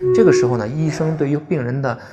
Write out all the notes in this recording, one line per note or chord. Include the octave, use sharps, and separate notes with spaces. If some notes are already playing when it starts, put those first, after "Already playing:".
F#4